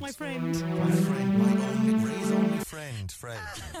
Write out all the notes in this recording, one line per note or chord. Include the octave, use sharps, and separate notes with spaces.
E3
F#3
G3
A3
A3
G3